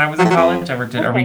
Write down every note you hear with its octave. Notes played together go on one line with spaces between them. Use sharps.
F#3
A2
F#3
F2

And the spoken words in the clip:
I was in college. I worked at okay.